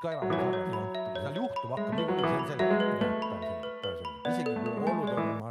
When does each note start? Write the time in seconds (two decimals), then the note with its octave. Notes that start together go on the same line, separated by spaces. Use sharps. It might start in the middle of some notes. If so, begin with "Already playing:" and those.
Already playing: B5
0.12 E5
0.22 F#3
0.30 E3 C#5
0.38 F#3
0.53 C#5
0.73 B5
0.95 E5
1.15 C#5
1.36 C#5
1.56 B5
1.77 G#3 E5
1.92 A3
1.98 B4
2.08 F#3
2.19 E3 B4
2.39 B5
2.59 F#3 E5
2.70 G#3
2.80 B4
3.01 A3 B4
3.22 B5
3.42 E5
3.63 B4
3.84 B4
4.05 B5
4.25 B3 D5
4.46 A4
4.56 A3
4.66 A4
4.77 G#3
4.87 A3 G#5
5.03 G#3 D5
5.17 E3